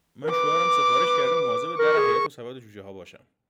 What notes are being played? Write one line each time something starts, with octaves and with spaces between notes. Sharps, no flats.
A#4
B4 D6
A#4 C#6
G#4